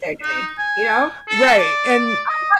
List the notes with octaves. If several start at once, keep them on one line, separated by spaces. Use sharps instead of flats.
D#4
G#5
A4
D5
D#5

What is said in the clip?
they're doing? You know? Right. And I'm